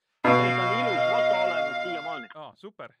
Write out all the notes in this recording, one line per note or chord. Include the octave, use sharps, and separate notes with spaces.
B2 D#5 F5